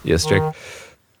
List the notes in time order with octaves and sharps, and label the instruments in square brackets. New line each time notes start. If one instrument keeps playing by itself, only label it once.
[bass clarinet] D#3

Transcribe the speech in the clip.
Yes, Jake.